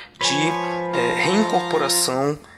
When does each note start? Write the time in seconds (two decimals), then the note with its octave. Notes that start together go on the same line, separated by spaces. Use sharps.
0.21 F3 B4 C#5 G#5
0.93 F4 A#5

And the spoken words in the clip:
de é, reincorporação